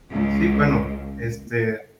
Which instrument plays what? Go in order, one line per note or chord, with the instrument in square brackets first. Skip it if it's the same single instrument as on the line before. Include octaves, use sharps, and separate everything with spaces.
[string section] C#2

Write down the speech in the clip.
Sí, bueno, este,